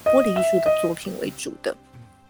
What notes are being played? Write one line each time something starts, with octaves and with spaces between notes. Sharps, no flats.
D#5
E5
D#5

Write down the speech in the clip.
玻璃艺术的作品为主的